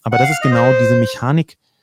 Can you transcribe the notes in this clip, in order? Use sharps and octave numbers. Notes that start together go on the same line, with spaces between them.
F#5
F5
F6
D#5
C5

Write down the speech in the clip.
Aber das ist genau diese Mechanik,